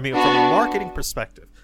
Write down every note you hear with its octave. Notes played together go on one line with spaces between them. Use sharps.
B3 D4 F#4